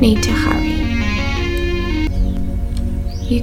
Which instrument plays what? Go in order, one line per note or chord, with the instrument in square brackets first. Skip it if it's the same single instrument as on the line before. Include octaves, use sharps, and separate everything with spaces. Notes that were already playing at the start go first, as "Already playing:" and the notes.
[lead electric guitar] F4
D#4
A#3
G#3
C#4
F4
D#4